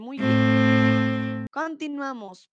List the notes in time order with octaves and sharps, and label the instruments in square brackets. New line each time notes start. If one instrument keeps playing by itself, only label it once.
[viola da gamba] A2 C4